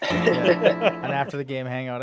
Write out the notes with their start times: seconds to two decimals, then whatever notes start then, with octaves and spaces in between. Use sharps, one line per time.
0.10 A#1 F3 A3 D4 E4 F4